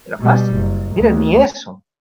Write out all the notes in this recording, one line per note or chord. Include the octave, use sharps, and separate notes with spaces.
B2 G3
F#1
D2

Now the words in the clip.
Era fácil. Miren, ni eso.